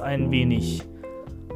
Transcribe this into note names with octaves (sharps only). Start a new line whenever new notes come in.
E2